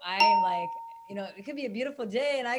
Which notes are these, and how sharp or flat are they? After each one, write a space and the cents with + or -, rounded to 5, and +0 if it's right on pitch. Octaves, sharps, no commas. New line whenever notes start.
A#5 -25